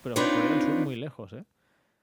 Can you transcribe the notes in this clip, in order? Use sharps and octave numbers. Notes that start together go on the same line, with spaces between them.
C4 D4 D#4 F4 B4 C#5